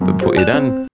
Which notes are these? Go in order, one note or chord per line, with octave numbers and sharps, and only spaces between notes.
F#2
F4 F#4 C5
D5 G#5 F#6 E7
C4